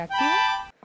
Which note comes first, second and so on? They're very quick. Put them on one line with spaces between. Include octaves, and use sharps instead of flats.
G5 B5 A5 D6